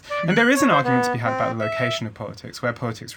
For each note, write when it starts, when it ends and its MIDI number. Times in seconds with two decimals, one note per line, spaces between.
0.11 0.23 74
0.30 0.49 90
0.56 0.67 73
0.70 0.80 72
0.85 1.13 59
1.25 1.51 60
1.60 1.95 76